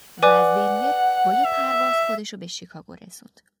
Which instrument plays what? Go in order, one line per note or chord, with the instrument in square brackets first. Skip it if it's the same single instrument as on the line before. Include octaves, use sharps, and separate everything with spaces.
[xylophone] B4 D5 G#5 D6 F#6 [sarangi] F#5
[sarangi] E5